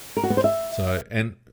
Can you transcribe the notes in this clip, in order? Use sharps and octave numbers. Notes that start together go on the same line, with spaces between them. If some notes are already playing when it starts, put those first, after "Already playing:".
A#4
F#4
B3
C5
E5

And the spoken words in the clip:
So, and